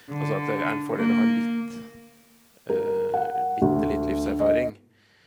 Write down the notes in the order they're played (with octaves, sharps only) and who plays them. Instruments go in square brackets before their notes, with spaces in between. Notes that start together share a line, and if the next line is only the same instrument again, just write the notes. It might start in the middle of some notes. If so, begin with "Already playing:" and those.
[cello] D3
A#3
[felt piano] A#4
F#5
D2
D#5